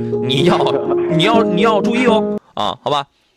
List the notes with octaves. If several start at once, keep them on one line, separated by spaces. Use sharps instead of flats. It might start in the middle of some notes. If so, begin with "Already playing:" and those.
Already playing: A#2 G#4
G#4
F4
G#4
F4
D#4
G#3
A#4
G#3
G#3